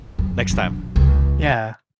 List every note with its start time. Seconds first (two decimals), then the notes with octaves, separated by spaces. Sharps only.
0.19 F#2
0.50 B1 D4
0.96 C#2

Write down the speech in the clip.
next time. Yeah.